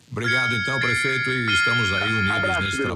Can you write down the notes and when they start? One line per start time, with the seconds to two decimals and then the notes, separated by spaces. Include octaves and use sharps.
0.24 F6 G#6 C#7
0.81 A6 C7 D7
1.48 F6 A6 C7 D#7 G7